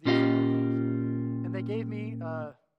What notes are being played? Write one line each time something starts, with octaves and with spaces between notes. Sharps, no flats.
A#2 C#4 F4 G4 D#5 F5